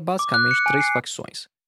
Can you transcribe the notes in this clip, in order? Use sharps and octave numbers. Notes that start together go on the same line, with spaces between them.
D6
F#6
C#7
G#5
C7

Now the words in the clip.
basicamente três facções: